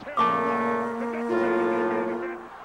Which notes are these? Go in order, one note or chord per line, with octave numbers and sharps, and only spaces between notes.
A#2 C#3 A3 A#3 A5 C#6 D6
B1 A2 F4